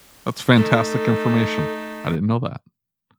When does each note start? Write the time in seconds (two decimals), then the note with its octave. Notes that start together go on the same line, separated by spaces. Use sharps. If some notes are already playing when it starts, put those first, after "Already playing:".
0.56 A3 D#4 A4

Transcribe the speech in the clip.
That's fantastic information. I didn't know that.